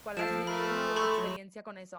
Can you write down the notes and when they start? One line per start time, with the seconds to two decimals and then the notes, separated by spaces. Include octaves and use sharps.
0.17 F3 A4 F5 D7 E7
0.47 A3 A#4 B5
0.71 G#3
0.96 A4 B5 C#6 G6
1.18 F#3